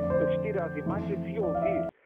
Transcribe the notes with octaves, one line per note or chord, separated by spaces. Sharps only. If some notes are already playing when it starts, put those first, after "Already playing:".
Already playing: F2 D3 A3 D5
C5
F2 E3 A3 E4
D5
F5
E5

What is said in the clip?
assistir às imagens e ouvir